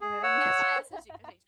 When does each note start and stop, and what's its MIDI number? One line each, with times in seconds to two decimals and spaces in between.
0.01 0.22 68
0.23 0.78 73
0.23 0.78 78
0.23 0.78 88